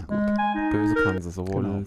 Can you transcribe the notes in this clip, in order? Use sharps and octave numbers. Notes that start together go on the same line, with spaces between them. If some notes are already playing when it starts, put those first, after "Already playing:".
G#3
G#5
D#4
A#4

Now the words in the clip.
sie gut. Böse kann sie sowohl Genau.